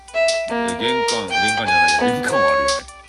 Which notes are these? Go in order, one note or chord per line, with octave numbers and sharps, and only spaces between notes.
E5
A#3
A#4
G5
G#5
B3
C#5